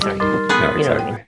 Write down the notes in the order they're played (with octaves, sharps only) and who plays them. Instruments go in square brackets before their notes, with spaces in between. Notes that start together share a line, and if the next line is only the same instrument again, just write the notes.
[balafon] G3 G4
[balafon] G3 D#4 [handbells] A#4 C6 A6
[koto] B3 G#4 B4
[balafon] G5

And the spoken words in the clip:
sorry no exactly